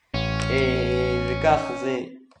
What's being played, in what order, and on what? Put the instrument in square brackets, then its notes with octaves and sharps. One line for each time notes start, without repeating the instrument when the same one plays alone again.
[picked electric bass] A1 [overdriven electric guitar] C#4